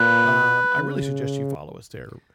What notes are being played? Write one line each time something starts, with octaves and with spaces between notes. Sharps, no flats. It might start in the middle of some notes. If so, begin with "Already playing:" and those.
Already playing: A#2 B4
C#3